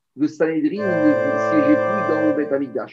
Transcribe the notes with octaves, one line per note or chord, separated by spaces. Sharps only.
A2 C5 D5